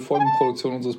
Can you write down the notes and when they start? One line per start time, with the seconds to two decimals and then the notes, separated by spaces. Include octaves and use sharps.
0.14 G5
0.19 G#5
0.24 A5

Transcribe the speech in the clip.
Folgenproduktion unseres